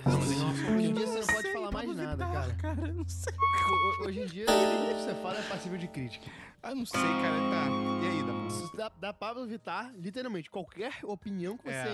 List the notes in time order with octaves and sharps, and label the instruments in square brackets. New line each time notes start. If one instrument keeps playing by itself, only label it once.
[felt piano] F#1
C#3
A3
A#6
[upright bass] C4
F2
[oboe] C#6
[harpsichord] A3 D4 D#4 G4
[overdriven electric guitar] G#2 [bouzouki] F3 [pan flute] C4 [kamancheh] C#6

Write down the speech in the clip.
Não, mas em relação ao Hoje em quê? dia você Eu não pode sei, falar mais Pablo nada, Vittar, cara. cara, eu não sei o que Ho- Hoje em dia, tudo que você fala é passível de crítica. Ah, Eu não sei, cara. Tá. E aí, Dabu? Da, da Pablo Vittar, literalmente, qualquer opinião que você É.